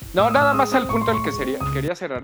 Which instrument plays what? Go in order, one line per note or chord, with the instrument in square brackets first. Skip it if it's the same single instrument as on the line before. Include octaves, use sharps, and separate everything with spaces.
[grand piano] A2 E6
D#6
A2
E6
G#3 D#6
C4 D#6
A2 C#6
C6
A2
C#6
G#3 C#6
C4
C#2 D#6